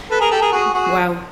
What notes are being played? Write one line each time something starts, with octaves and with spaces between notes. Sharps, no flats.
A4 B4
G#4 A#4
G4 A4
G#4 A#4
F#4 G#4
F#4 G#4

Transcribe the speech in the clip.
Wow,